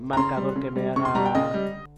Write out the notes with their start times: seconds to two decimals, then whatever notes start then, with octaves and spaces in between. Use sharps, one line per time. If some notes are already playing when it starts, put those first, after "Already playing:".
0.13 A#5
0.17 C#3 C6
0.37 G3
0.56 C#3
0.76 G3
0.96 C#3 C#6
1.05 C6
1.15 G3 A#5
1.26 G5
1.35 C#3 D#5
1.54 G3